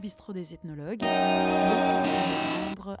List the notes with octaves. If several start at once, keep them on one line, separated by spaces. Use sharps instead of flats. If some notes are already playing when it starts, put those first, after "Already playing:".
F#2 D#4 G5
D#4 F4